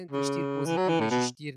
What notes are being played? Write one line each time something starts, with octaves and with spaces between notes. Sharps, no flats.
C#3
E3
F#3
E3
A2
B2